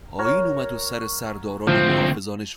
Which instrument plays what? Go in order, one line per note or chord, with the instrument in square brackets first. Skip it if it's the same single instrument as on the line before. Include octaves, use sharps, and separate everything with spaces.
[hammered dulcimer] F#4 A#4 C#5
[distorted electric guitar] D2 C4 [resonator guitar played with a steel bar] F3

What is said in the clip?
پایین اومد و سر سرداران و محافظانش